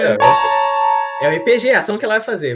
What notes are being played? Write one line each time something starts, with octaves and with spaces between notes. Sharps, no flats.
C#5 A5 A#5